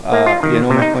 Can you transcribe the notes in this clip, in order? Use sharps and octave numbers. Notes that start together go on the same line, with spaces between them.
A#3
F4
D#3
C3
D#4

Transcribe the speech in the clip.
a jenom jako